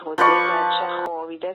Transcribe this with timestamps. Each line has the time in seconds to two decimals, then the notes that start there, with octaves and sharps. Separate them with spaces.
0.18 F3 B4 D5 C#6